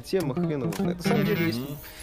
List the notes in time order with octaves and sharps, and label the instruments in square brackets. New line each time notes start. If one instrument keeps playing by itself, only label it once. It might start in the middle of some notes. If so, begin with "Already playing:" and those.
[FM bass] D3
F3
E3
E3
G3
F3
[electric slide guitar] E3 [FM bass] G3
[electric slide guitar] D3
E3
E3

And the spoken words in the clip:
тема, хрен его знает. На самом деле, mm-hmm. если